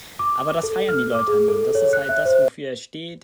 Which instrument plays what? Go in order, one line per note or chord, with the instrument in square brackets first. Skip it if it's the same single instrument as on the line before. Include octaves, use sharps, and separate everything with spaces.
[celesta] D6
A4
F6
D6
G#4
A4
C#5
F#6
E5
C5